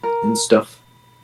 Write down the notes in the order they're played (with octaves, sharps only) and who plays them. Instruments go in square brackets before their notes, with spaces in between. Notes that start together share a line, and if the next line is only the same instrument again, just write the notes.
[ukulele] A#4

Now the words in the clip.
and stuff.